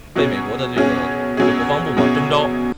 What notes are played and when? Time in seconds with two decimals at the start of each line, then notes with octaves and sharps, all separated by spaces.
0.16 B2 F#3 C#4 G#4
0.76 B2 F#3 C#4 G#4
1.37 B2 F#3 C#4 G#4
1.97 B2 F#3 C#4 G#4